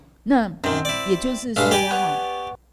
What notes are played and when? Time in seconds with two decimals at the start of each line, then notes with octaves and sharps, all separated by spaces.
0.64 F#2 D#3 C4
0.85 E4 D5
1.56 G2 G#3 A3 F5
1.71 G4 D5 G5 G#5 B5
1.91 B3 C#5 F#6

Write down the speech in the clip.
那也就是说，哈，